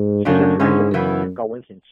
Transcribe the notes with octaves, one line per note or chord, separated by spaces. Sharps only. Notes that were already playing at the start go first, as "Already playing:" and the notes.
Already playing: G#2
F#2 C#3 F#3 A3 D4
G#2 D3 G#3 C#4 E4
F#2 C#3 E3 B3 E4